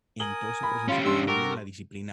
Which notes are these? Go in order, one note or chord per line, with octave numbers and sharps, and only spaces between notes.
A#4 G#5 D#6 F#7
B5
C#4 F4 G4
G2 C6 E6
F#4 G4 A4 A#4